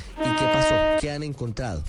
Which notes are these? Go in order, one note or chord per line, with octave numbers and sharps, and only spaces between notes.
D#4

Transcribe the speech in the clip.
¿Y qué pasó? ¿Qué han encontrado?